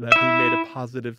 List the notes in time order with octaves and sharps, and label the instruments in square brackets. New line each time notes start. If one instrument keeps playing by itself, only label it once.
[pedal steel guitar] E4 E5